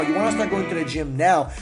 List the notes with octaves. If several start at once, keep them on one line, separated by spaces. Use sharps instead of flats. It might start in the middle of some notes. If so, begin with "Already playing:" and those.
Already playing: D4 F#4
A2 F#3 A3
E2 B2 A3 B3 E4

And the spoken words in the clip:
You want to start going to the gym now.